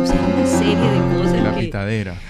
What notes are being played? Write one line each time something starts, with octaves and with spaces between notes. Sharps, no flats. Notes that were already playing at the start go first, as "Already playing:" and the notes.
Already playing: F3 C4
F#2
F#2
C4
F2
F2
C3
F3
F3
F3
C4